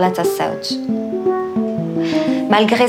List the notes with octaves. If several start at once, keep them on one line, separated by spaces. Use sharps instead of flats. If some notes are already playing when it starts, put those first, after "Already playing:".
A4
G4
C#5
C4
A3
F#4
F#4
A3
E3
E4
D#4
C4